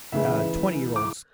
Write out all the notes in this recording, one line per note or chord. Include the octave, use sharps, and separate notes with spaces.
C#2 C#3 E3 G#3 E5
D6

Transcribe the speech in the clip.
20 year olds